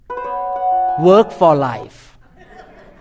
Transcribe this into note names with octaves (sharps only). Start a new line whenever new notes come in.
B4
C5
B3 C#5
F#5
F4
G#5
A5
F4 G#5
B3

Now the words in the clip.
work for life